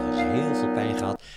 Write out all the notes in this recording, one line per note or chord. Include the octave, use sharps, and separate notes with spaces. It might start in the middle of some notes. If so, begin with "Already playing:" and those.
Already playing: A#2 F#3 B3 D#4
F5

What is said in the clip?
Heel veel pijn gehad.